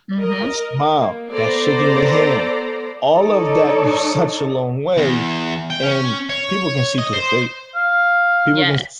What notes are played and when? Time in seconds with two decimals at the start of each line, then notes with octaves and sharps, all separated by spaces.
0.20 A#4 D#5
0.98 A#3
1.32 B3 A4 C5 D5 A#5
3.13 D#4 A4 C#5 D5
4.97 E2
5.70 G5
5.83 C#4
6.29 C#5
6.98 D#5
7.13 C5
7.75 F5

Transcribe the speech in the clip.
Mm-hmm. smile, that shaking the hand, all of that goes such a long way. And people can see through the fake. People yes.